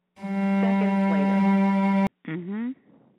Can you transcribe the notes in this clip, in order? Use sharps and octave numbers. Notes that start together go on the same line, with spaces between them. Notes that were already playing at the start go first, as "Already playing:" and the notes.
G3